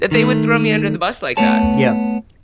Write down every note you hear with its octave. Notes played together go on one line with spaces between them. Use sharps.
D#3 A3
A3 B3 C#5 A5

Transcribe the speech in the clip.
That they would throw me under the bus like that. Yeah.